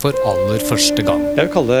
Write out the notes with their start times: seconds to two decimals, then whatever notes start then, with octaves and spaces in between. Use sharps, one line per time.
0.12 C5
0.56 D4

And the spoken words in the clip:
for aller første gang. Jeg vil kalle